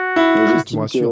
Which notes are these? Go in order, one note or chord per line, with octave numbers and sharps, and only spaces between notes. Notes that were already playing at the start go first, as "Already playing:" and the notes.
Already playing: F#4
E4